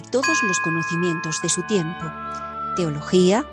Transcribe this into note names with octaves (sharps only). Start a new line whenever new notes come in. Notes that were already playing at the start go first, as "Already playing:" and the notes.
C6 D6 G#6 D#7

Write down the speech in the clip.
todos los conocimientos de su tiempo, teología,